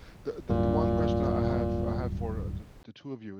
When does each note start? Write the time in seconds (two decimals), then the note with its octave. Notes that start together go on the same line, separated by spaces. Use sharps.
0.49 D1 G2 A#2